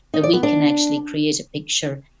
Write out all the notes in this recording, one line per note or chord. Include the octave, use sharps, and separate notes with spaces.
D#4
D5
B3
D4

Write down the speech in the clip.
that we can actually create a picture